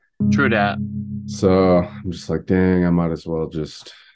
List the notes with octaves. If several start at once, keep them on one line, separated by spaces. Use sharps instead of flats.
G2 C3 G#3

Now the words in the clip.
True that. So I'm just like, dang, I might as well just